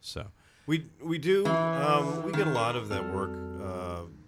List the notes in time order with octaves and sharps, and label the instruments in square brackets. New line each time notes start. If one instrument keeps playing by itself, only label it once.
[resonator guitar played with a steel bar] E3
D#3
A#4
[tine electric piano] F2 G3 C4 F#4 A4 F6